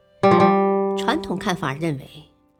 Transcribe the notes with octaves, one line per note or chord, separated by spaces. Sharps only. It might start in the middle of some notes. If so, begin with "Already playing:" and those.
G3
F3
G3